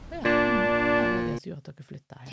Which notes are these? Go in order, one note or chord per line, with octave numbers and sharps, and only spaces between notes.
A#2 D4